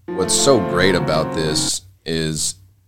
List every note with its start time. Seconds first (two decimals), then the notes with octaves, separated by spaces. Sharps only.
0.08 F3
0.23 A3
0.38 F4
0.54 C4
0.70 C#3
0.84 F#3
1.00 F#4
1.16 C4
1.32 D#2
1.46 C#3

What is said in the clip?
what's so great about this is,